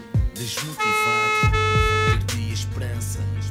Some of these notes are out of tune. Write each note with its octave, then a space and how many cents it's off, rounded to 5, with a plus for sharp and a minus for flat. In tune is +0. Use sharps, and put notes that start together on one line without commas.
A4 -45
A4 -30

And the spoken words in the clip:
desmotivado. Perdi a esperança,